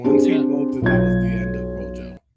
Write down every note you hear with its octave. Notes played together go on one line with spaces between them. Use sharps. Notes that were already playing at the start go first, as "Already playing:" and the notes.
C4 D4 G4 G#4 C5
B1 F4 C#5 G#6